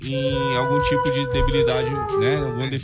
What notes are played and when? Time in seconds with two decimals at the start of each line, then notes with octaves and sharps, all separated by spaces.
0.11 C5
0.22 C5
0.30 B4
1.30 B4
1.49 A#4
1.66 G#4
1.70 A4
1.90 G#4
2.09 G4
2.36 A4